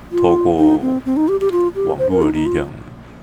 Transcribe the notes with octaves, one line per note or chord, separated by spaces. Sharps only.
F4
D#4
C4
C4
D#4
G4
G4
F4
G4
C5
A#4
D#4
D#4
F4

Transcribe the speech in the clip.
透过网络的力量，